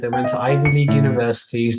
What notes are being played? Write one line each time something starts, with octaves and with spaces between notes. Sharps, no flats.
G5
D#5
F4
C#7
A2